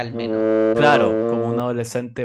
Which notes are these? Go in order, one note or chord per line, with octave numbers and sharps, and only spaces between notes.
A#2
A2
A#2
A#2
A2
A#2